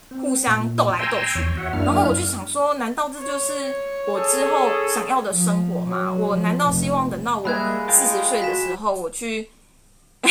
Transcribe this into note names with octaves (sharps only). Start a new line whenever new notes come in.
C4
A#2
G5 G#5 A#5 C6 E6
E2 C#5
F#4 C#5 E5 F#5
F#2 A#3 D4 E4 F6
C#5
C#4 G#4 A4
F3
F#3
F3
F1
G3 G#3 A#3 E5 B5 F#6 G#6
F4 F5 G5 A5
F#4 G#5 B6 E7